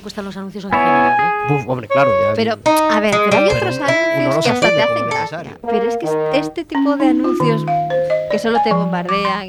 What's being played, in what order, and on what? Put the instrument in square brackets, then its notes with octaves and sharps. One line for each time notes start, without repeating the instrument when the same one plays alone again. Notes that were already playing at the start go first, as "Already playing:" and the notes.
[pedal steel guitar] B3 E4 C#5 [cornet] G#5
[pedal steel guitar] G#4
[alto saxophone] C#5
[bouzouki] D#4
G#3
G3
C5
E4
B3
D5
A4
[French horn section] A#3
D#3
[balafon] C#4
D#4
F4
D#3
F5
C5
D#5
D5
G#5
F3
D6
C6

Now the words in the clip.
cuestan los anuncios en general, ¿eh? Buf, hombre, claro, ya. Pero, a ver, pero hay Pero otros anuncios que hasta te hacen gracia. necesario. Pero es que est- este tipo de anuncios que solo te bombardean